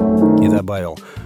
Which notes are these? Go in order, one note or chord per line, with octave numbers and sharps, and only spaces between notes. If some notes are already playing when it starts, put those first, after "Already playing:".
Already playing: F#2 D#3 A3 C4
D#3